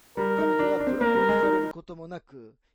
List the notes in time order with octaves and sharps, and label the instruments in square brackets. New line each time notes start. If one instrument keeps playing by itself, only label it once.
[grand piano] G3 [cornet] A#4
[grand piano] D#4
D4
D4
C4
[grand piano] A#3 [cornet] A#4
[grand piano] G3
G#3
D#4